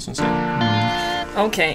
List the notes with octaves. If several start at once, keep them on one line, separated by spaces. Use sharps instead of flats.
D3 F3 A#3 D4
F4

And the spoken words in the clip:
syns jeg. OK.